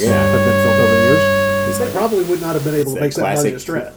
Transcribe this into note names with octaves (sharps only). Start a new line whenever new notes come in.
G2 C#5